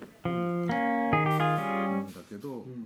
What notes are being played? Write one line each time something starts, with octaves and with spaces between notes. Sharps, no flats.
F3
A#3 C#4
D#3 G#4
G4
F4 G#4
G3 C#4